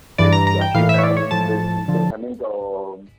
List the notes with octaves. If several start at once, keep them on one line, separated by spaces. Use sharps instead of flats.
G2 E3 D5
A#5
A#5
G5
A2 E3 F5
E5
C#5
D5
C#5
A2 F3 A5
D3 F3